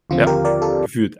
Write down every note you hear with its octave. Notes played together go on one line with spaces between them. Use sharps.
D#2 D3 F3 C4 F4
G4 A#4
A#4 D5
F4 A4